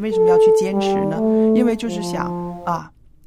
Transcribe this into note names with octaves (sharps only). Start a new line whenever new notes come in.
A4
G3
A3
F3